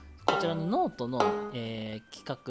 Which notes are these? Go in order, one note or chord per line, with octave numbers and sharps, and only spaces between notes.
G3
G#3